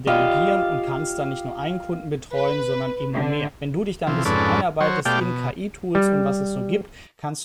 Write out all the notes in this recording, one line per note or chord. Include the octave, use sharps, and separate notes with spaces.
F4 G4 D#5 F5
B4
D3
C3 E3 F3
F2 G#2 C#4 A4 B4 D5
F#3 C5 C#5
B2 A3 G4 D5 F5 G5
B2
G3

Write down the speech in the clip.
delegieren und kannst dann nicht nur einen Kunden betreuen, sondern immer mehr. Wenn du dich da ein bisschen einarbeitest in KI-Tools und was es so gibt, kannst